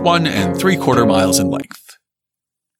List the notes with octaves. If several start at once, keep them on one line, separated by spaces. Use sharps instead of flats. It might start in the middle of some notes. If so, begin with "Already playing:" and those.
Already playing: F#2 F3 B3 C#4
F#2 C#3 F3
F#2 C#3 F3 C#4